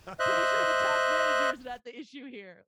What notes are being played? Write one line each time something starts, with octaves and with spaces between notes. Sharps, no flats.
C5 D#5 E5 F#6